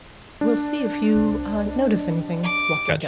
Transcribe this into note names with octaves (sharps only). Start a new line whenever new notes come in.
D4
D6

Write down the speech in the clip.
we'll see if you uh, notice anything walking Gotcha.